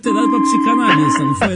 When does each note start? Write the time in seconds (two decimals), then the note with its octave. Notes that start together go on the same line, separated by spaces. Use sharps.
0.05 C#4 D#4 C6